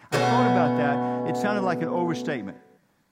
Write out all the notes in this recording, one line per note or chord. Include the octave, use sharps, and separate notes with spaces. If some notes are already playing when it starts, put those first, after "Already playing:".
B2 A3 B3 C#4